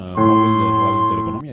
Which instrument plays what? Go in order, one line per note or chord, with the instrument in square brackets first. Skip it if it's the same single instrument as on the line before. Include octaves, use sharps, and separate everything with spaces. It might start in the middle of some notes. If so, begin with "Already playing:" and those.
[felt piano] A2 [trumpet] C6